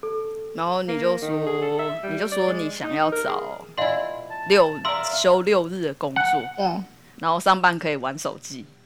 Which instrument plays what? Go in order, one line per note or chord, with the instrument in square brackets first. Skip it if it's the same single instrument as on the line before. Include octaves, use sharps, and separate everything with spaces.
[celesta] A4
[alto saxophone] A#3
D#3
G#4
A4
E5
G3
D5
G#3
D#4
A#4
G#4
[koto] A#2 E4 [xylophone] D#5 F5 C6
[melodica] A5
[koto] A#4 D5 [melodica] E5 F5 [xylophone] C6 E6
[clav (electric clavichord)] F#5